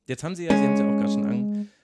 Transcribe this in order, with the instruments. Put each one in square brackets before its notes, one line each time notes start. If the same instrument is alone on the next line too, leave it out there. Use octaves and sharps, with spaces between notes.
[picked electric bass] G#3 [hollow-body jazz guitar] C#4